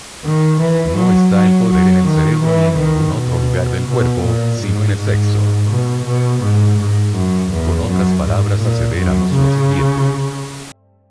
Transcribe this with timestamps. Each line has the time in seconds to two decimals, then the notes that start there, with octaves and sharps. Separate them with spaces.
0.24 D#3
0.61 E3
0.97 F#3
1.34 F#3
1.70 F#3
2.06 D#3
2.43 E3
2.78 D#3
3.15 B2
3.87 B2
4.25 A#2
4.61 G#2
4.96 G#2
5.70 B2
6.06 B2
6.42 G#2
6.79 G#2
7.15 F#2
7.51 E2
7.87 F#2
8.24 G#2
8.61 A#2
8.96 F#2
9.33 C#3